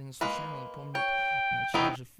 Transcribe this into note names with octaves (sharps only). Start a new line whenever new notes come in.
G#3 A#3 B4
C#5 G5
E2 B3 D#4 E4 G5